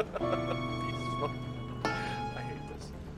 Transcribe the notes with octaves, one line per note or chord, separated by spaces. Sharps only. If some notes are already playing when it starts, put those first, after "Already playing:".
B2 E4 F4 D5 C#6
A4 G#5 F6